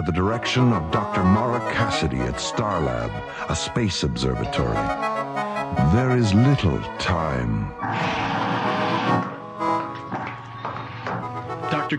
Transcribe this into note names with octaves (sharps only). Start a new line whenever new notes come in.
E4
A2 D#4 F#4
D#4 F#4
E3
E4 G#4
A2 F#4 A4
G#3 F#4 A4
A2 G#4
F#4
G#3 E4 G#4
A2 G#4 B4
E5
B4 D#5
C#4
C#5 E5
D#3 D#5 F#5
F#3
B4 D#5
D#3 C#5 E5
C#5
C#4 B4 D#5
C#3 B4 D#5
C#5 E5
E3
E5 G#5
C#3 D#5 F#5
C#5 E5
A3
D#5 F#5
C#3 E5 G#5
G#3
C#3
B3
C#3 D#5 F#5
E3 C#5 E5
C#4 C#5 E5
D#5 F#5
A3
E5 G#5
C#3 C#5 E5
G#3 D#5 F#5
C#3 E5 G#5
B3 D#5 F#5
C#3 D#5 F#5
D#5 F#5
F#3
E5 G#5
C#3 D#5 F#5
A3
A2 A4
B4
G#3 C#5
D#5
A2 C#5 E5
B3
D#3
A3
D#3 B4 D#5
C#4 E4
D#4
E3 E4
D#4 F#4
G#3
D#4 F#4
E3 D#4
E4
C#4
D#4 F#4
E3
G#3
E3 E4 G#4
C#4
C#3
F#3
C#3
C#4
E3
B3
B3 E4 G#4
E4 G#4
E3
F#4 A4
D#3 F#4 A4